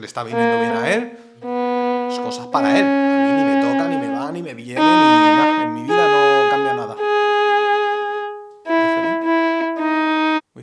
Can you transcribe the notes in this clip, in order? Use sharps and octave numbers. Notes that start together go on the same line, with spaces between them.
A#3
B3
C#4
D#4
G#4
G#4
E4
E4
D#4